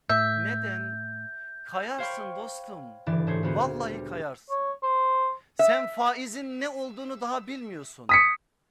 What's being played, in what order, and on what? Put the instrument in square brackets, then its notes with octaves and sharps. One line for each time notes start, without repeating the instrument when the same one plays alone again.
[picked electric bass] A2 [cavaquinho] E5 [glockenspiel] G6
[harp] C5 C#5 F5 G5 B5 C#6
F#1 G2 D3 E3 D5 A6
G#2 A3 G#4 C5 C#5
D2 A#2 B3 F#4 C5
G3
[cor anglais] C#5
C5
[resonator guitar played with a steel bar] E5
[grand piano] D#6 B6 C#7